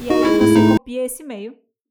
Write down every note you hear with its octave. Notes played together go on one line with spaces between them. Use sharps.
D#4 F#4
G#3 E4
A2 E4
A2 D#4